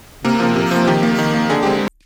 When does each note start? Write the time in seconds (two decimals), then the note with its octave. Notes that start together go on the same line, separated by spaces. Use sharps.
0.25 C3 A#3 A#4
0.40 F3 A#3
0.56 C3
0.71 F3 A#3
0.87 D#3 G4
1.03 A#3
1.19 D#3
1.34 A#3
1.50 D3 G#4
1.63 G#3 C4 G4